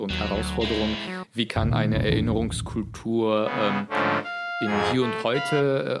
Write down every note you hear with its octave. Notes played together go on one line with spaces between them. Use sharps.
D#2 F#3
D2
G#3 E4
F#3
G1 C#2
A#2 D#3
F1 B1 A2 C#3
D#1 A1 F2 D4
C#3 B3
G#2 D3 F3 A3 C#4
F5
F2 G#2 G#4 G#6
A3
F5 B5